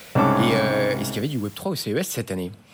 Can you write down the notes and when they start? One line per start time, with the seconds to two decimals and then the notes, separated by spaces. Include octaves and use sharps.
0.15 C2 G#2 C#3 C#5 A5 D6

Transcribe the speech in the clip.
Et euh, est-ce qu'il y avait du Web3 au CES cette année?